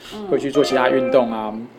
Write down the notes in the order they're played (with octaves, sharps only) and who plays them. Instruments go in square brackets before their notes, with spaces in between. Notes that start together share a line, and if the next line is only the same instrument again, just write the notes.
[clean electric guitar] D#5
F4
C4